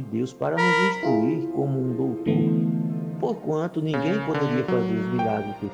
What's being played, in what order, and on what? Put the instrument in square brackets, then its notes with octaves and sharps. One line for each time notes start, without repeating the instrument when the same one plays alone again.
[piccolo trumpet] A#4 [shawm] B5
[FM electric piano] E4 F4 G#4
D3 E3 A3 B3
[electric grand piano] C#3
D3
F#3
G5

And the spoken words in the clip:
Deus para nos instruir como um doutor porquanto ninguém poderia fazer os milagres que